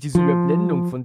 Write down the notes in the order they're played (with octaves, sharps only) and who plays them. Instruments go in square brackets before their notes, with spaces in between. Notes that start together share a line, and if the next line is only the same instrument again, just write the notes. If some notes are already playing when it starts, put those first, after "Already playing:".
[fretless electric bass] F3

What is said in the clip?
diese Überblendung von